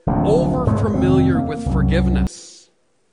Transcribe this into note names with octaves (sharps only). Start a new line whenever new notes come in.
D1 A#1 D#2 C3
G#2 G#3 A3 B3
F1 D#2 C4
A#3
C2 F#2